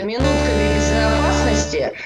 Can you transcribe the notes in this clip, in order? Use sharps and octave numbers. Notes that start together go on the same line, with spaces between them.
D2 D4